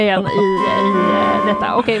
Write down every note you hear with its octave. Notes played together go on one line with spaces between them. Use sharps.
B5
G3 C4 F#4 C5 C6
G2 G#3 A3 F#4 C5 D5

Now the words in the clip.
igen i, i eh, detta. Okej,